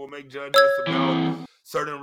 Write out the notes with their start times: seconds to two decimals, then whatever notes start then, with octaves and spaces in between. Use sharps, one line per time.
0.54 C#5 E6 G#6
0.87 E3 C4